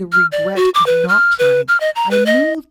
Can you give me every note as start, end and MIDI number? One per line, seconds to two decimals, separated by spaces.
0.12 0.26 89
0.32 0.54 74
0.56 0.70 66
0.74 0.86 86
0.86 1.07 71
1.08 1.34 89
1.39 1.61 71
1.68 1.79 89
1.80 1.90 75
1.96 2.10 82
2.11 2.24 71
2.26 2.52 75